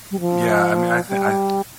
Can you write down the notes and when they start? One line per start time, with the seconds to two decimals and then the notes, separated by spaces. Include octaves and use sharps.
0.11 G3
0.20 F3
1.08 G3